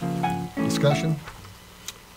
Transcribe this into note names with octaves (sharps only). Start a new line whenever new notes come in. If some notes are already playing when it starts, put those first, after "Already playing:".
Already playing: C#3 F3 A#3
F#5 G#5
G2 E3 A3 C#4
E5 F#5